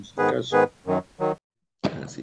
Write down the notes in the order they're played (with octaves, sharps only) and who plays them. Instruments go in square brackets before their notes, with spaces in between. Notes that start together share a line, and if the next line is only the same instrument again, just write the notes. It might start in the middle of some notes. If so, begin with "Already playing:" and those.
[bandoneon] G#2 D#3 B3 G#4 B4
G#2 D#3 B3 G#4 B4
F#2 D#3 F#3
D#3 F#3